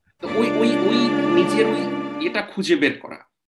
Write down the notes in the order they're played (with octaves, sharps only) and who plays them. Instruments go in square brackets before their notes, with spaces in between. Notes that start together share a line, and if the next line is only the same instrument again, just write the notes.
[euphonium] C#2 [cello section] A#3 D5 [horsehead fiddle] D4